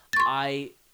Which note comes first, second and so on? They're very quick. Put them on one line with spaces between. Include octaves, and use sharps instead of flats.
A6 C#6 C6